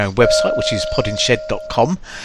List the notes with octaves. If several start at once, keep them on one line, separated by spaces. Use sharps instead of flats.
C#5 D#5 F6